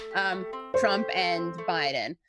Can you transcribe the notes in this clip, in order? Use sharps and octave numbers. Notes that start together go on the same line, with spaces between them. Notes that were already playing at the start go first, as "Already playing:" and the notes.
Already playing: A3
G4
A3
C4
A3 C5
G4
A3
C4
A3